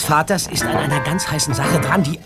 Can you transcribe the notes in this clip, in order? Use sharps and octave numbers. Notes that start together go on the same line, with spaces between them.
A#2 E4 F#6 A6
C5 A5 A#5 D6 G#6
E4
E1 G2 D3 C5 D#6
E5